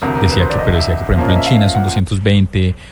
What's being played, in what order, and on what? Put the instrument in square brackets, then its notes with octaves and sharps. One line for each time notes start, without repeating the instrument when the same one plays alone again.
[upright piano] E1 D2 C3 [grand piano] A#4
[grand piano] A#4
B4
C5
D5
D#5
E5
[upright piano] A#2 F3 A#3 C#4
[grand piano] D#5
E5
F5
F#5